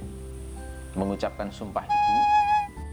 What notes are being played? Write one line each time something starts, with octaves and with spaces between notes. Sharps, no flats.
G#5